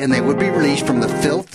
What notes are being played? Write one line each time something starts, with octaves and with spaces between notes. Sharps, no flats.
A#2 F3 G#3
A#2 F3 G#3 G4
A#4
C3 D#3 G3 G#4
D#4
C3 D#3 G3 F4
G4
C3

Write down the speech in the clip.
and they would be released from the filth